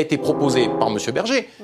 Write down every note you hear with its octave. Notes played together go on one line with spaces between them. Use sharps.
C#3 E3 C4 G4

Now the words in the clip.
été proposée par M. Berger,